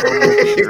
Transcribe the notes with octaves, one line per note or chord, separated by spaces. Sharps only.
G#4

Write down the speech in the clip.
moments.